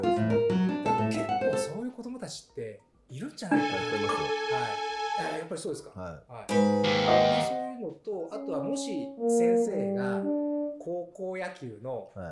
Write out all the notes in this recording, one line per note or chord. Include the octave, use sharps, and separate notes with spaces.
F4
A2
A#4
F#3
D4
A4
A2
E5
F#5
C5
A4
D4 A4 G#5
D6
G#2 B4
D#2
C5 D#5 F#5
C#4
A#3
G3
D4